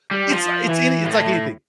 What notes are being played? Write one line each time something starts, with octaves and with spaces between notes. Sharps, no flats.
G3
F3
E3
A2